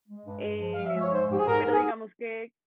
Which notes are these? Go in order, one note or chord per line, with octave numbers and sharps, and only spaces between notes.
G#3
G2
G2
F3
F3 F5
E5
G#3
C#5
G#2 C5
G#2 G4
G#4
G#2 A#4
G#2
G#4